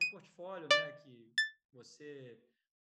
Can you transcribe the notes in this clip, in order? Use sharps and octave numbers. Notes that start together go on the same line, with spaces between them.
D#7
D5
A6